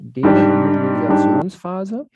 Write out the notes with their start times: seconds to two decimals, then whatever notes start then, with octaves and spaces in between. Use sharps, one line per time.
0.23 G#2 G3 D4 G4
1.09 G#2 G3 D4 G4